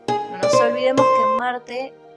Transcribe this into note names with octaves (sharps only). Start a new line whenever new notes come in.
G#4
D5
C5
C5